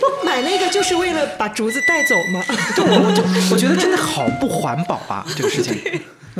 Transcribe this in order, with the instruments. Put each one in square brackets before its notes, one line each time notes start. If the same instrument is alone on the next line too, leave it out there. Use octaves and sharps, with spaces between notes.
[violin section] F#5
B6
[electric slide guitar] F#3
F#3
D#4
F5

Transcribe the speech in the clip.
买那个就是为了把竹子带走吗。就我我就我觉得真的好不环保啊，这个事情，